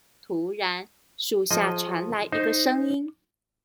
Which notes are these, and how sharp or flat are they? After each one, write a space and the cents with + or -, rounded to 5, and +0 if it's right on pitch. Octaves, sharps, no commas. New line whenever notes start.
F3 +10 G#4 +35 D#5 +0
D#4 +0 C5 +0